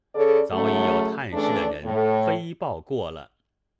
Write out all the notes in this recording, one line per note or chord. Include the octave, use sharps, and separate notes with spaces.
C#3 A4 D5
F#2 C#3 A3
A2 C#3 E3 A3 D4
A2